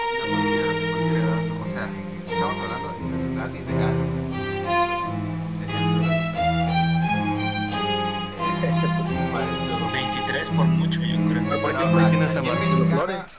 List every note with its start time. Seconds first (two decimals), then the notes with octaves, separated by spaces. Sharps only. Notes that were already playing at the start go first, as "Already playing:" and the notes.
Already playing: A#4
0.25 G#2 E3
0.92 G#2 E3
1.61 G2 F3
2.28 G2 F3 A#4
2.97 E2 C3 F3
3.64 E2 C3 E3
4.32 G2 F3 G4
4.66 F4
5.00 G#2 E3
5.68 G#2 E3 G#4
6.02 E5
6.35 E2 E3 F5
6.70 G5
7.03 G#2 F3 G#5
7.37 G5
7.71 G2 F3 G#4
8.39 G2 E3 F4
8.73 F4
9.07 E2 C3 F3 G4
9.41 G#4
9.74 G#2 F3
10.43 G2 E3
11.11 G#2 E3
11.45 C#5
11.78 G#2 E3 C5
12.46 G2 E3 C#5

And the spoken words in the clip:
yo considero que cualquier edad no o sea si estamos hablando de edad ideal pues sería antes de los 20 21 no eh, pues sí. para irte a Europa 23 por mucho, yo creo. Pero por Pero ejemplo, ahí aquí- tienes a aquí en Marcelo Mexicana- Flores.